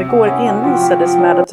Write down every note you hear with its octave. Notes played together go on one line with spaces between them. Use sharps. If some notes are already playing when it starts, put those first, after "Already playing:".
Already playing: C3
F#4 G#4
C#4 E4 F#4
E4 F#4
F3 F4 G4
F4 G4
F3
C#4 D#4